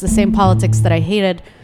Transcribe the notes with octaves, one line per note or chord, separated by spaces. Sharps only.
A3
D2 A2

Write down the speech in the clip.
the same politics that I hated